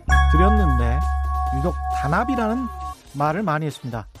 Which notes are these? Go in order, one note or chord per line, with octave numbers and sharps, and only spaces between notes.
C#2 F#5 C#6 G#6